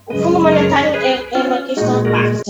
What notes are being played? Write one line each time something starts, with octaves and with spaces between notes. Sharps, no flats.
F#2 C#3 G#3 B4 D#5
A#4 C#5
G#4 B4
C#4 F4
A#2 G#3 D#4 F#4
F#4 A#4